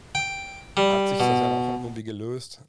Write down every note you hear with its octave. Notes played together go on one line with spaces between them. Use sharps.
G5
G3
B2